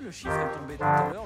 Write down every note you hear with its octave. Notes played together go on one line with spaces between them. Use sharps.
F2 D#3 G4
G2 D3 F3 D4